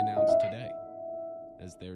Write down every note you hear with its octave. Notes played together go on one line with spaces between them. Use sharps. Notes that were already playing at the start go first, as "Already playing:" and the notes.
Already playing: F#5
D#5
E5